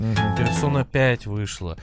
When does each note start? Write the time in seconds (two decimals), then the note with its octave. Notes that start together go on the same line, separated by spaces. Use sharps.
0.16 F2 G#5
0.36 E3
0.46 A5
0.56 F2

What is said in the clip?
Мгм. Persona 5 вышла.